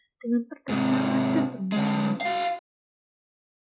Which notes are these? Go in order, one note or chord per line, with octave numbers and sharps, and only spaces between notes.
G#2 C3
D3 G#3
F#4 F5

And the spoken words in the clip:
dengan pertentangan dan permusuhan.